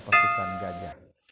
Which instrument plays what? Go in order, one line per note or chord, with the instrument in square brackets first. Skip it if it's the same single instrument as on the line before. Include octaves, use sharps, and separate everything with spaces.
[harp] F5 D#6 A6 C7 E7